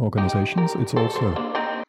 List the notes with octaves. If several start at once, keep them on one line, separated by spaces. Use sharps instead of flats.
D#4 G4
G4 A#4
A4 C5
A4 C5
A#3 D4
C4 D#4